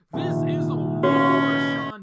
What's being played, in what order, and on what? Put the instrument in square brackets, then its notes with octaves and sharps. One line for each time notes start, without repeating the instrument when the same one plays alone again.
[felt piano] C2 A#2 D#3
[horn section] B2 C#4 [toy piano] F#4 G4 C#5